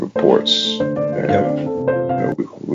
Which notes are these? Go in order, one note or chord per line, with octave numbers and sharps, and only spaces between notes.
A3 C5
D4
A3
A3
D3 C5
D3 D5
F4
D4 F5
C4 D5
C4
A4
C3
C5
F4
C3 F5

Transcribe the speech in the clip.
reports, and yep. you know, we,